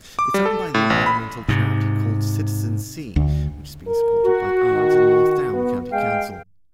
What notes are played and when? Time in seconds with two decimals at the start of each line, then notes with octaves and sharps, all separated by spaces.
0.19 D6
0.34 G3
0.46 A4
0.74 A2
0.90 A1
1.06 B5
1.48 G#2 C3
3.16 D2
3.87 A#4
4.24 F#4
4.72 D#3
5.54 B3
5.92 G#3 F5 G5